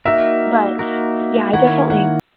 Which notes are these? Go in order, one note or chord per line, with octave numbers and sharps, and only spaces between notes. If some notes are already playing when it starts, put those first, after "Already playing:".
A#3 D#4 F#4 A#4 E5
A#3 D#4 F#4 A#4
D#3 A#3 E4 A#4 C#5 F#5
F#5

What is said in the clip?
but yeah, I definitely